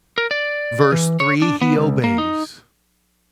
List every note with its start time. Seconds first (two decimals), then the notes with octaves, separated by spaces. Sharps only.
0.18 A#4
0.31 D5
0.92 E3
1.20 C#5
1.42 D4
1.61 B3
1.76 C#2
2.04 A#3
2.18 D#4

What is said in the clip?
Verse 3, he obeys.